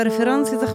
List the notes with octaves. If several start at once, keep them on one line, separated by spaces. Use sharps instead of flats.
A3